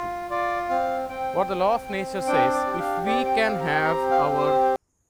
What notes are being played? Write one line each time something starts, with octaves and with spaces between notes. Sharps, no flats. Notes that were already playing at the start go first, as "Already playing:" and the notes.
Already playing: F4
F4 D5
C4 F5
C4 G5
C4
C4
D4 G5
D5
G4
G5
F5
C4 D5
G5
G4 F5
A#5
G5
C4 A#5
F5
G4
C5